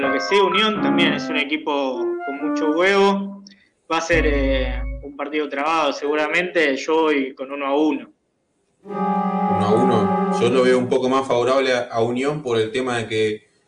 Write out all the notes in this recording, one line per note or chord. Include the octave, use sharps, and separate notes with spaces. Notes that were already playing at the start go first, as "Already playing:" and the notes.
C5 D#5 F5 C#6
B5
E6
D3 F3 G#3 C#4
C4 E5
F4
F5
D4
G#1 C3 C#5 C#7
G#4
F#3 G3 G4 G#4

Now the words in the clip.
Lo que sí, Unión también es un equipo con mucho huevo. Va a ser eh, un partido trabado seguramente. Yo voy con uno a uno. Uno a uno. Yo lo veo un poco más favorable a, Unión por el tema de que